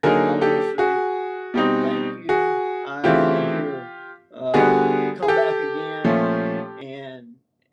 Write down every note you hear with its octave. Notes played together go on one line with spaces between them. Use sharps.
D3 F#3 A#3 D#4 G#4 A#4
G4 A4
F#4 G#4
B2 G3 C4 D#4
F#4 G#4
C#3 E3 A3 C4 E4 F4 G4
D3 G3 B3 F#4 G#4
G#4
G4 A4
A#2 F3 A3 C#4